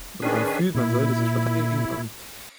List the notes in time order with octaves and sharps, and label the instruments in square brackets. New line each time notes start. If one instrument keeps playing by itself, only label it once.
[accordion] D#3 C#4 D4 [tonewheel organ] G#4 B4
[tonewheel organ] A#2 [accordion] E4